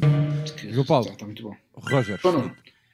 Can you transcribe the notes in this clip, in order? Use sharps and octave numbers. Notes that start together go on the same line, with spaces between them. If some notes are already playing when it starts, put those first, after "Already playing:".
D3 D#3
F6 G6 B6